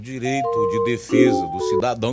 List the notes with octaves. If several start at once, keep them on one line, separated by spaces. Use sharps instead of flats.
F5
A#4 C6
C#4 D4 E4 F#4 G#4 C5
G5
F#4 A4 B5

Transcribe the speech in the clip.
direito de defesa do cidadão,